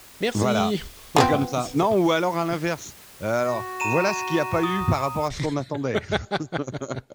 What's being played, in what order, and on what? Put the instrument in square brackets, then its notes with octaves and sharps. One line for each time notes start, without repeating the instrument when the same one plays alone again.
[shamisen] F3 B3 C4
[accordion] F#4
[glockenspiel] A#5 D#7 E7
D#6